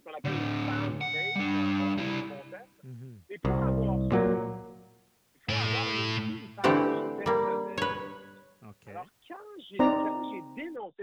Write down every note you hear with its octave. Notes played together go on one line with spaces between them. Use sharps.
A2 D3
F#5
G3 D4
G3 E4
C2
A#2 F#3 A#3
A2
D3 E3 A3 C4 G4 F#5
G3 A#3
B4 C#5
C4 D#4 D5 A#5